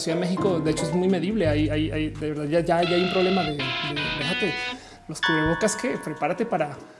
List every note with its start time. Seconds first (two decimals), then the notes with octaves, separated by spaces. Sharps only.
0.08 F4 A#4 B4 D#5 E5
0.37 E1 C3 D#3 E4 F4 C6
0.77 B2 D#3 B4 D5 C7
0.92 A5
1.05 C3
1.45 G#1
2.83 E5 F5
3.60 E4 F4
3.97 D#4 B4
4.22 B3
5.23 A#5 B5 C#6 F#6 G#6 A6